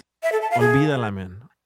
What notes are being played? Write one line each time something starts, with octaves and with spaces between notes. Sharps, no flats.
E5
A4
A5
F5
G#4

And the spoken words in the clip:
Olvídala, man.